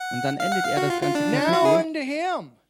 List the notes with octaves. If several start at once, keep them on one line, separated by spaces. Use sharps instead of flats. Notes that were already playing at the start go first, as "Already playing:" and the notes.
Already playing: F#5
F5
F#5
F5
F#4
F4
F4
D4
F#4
G#4